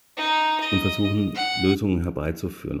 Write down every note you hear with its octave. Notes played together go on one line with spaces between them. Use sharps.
D#4
D#5
F#5